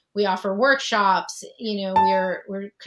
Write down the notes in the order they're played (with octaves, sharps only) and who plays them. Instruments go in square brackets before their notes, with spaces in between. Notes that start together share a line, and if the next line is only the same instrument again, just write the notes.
[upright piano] A5